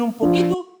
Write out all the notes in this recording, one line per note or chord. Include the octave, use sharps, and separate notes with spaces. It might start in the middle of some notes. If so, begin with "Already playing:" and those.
F3 D4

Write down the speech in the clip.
un poquito